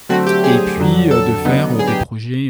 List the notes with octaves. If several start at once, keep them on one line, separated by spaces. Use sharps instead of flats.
D3 F#3 A3 C4 F#4
G4
G#4
F2 D3 F#3
A4
D3 F#3 B3 D#4
G#4
G4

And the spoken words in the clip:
et puis euh, de faire euh, des projets.